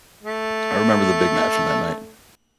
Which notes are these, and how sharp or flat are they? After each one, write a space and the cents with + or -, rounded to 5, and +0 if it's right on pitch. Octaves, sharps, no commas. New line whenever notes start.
A3 -5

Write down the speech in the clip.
I remember the big match from that night.